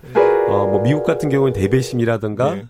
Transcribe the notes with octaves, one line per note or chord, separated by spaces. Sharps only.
F4 F#4 G#4 A#4 B4 D5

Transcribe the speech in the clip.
네. 어, 뭐 미국 같은 경우는 대배심이라든가 네.